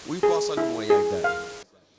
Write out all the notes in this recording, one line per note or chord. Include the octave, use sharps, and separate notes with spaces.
G#4
E4
G#4
F5